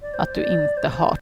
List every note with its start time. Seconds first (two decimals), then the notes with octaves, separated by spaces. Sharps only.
0.02 D5
0.14 C5
0.34 D5
0.77 C5
0.91 C5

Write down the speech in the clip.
att du inte har